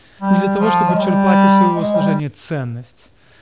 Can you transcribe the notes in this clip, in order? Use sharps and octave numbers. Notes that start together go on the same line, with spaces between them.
G3
F3
G#3
G3
G#3
G3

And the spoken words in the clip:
не для того, чтобы черпать из своего служения ценность,